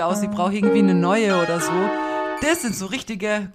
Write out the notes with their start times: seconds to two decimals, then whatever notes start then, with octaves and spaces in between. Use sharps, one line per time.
0.10 G#3
0.63 C#4 A#4
1.30 D#5 G#5 F6
1.59 D#4 F#4 A4 F#6
2.37 C#7 D7